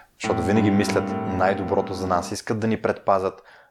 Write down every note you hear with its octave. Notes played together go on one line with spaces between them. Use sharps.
A2 G3
G2 C4
G2 A#4
A2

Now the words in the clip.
Защото винаги мислят най-доброто за нас, искат да ни предпазят,